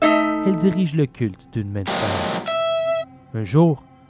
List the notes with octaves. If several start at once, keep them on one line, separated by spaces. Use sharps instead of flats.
A3 D#4 E5
F3 F#3 G#3 A#3 G4
E5